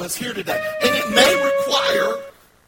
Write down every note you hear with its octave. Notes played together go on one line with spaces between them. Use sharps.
D#5
D5
C#5
C#5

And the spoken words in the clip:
us here today. And it may require